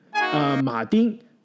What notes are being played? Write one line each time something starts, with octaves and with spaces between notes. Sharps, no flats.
A#3 D#4 F#4 G#4 G#5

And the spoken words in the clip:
啊，马丁、